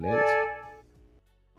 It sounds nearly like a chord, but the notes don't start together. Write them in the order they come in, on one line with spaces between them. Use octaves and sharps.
G#5 D5 A4